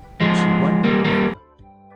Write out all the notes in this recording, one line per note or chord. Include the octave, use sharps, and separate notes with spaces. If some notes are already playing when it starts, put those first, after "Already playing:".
F3 G#3
G3 A#3
G3 A#3